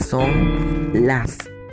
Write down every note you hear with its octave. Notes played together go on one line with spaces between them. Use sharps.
E1 D#2 D3 E3 D7